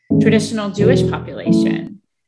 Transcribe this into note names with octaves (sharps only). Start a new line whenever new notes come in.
A1 G#2 D#3 A3 C#4
E1 E2 B2 F#3 B3
F#2 E3 A3 E4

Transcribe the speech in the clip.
traditional Jewish population.